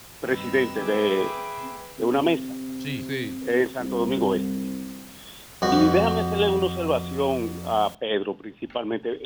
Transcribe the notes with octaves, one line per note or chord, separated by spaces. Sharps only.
G2 D#3 C4 B4 A#5 E6
G#4 B4 E5 G5 B5 D6
C3
C2
F2 F#4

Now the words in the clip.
presidente de, de una mesa Sí. en Santo Domingo Este. Y déjame hacerle una observación a Pedro principalmente.